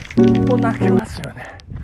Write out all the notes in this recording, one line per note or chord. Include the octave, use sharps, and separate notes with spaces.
A#2 G3 A#3 C#4 F#4
A#2 G3 A#3 C#4 F#4